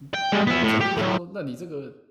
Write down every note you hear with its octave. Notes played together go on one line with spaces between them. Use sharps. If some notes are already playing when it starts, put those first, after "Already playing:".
G5
G3 G#3
B3 E4
A2
G4
A2 F#3